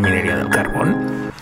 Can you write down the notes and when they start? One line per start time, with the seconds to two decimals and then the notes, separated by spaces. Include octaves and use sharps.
0.04 G#2 G3 C#4 G#6
0.28 G#6
0.52 G#6
0.75 C3 D#3 G#3 C4